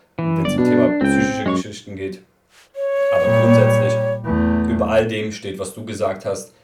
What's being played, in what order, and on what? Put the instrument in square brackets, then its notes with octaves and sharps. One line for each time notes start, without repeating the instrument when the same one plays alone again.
[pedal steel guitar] E3
[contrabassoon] G1 [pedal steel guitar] D5
[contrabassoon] B2 [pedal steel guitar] D4
[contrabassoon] C#2 [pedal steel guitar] C4 G5
[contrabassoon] F#2 [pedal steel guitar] G#3 C#5 C#6
[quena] C#5
[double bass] A#2 G3
E2 A3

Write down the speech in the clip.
wenn es im Thema psychische Geschichten geht. Aber grundsätzlich über all dem steht, was du gesagt hast.